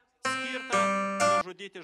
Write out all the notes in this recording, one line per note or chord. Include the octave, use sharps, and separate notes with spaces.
C4
G3
D4 F5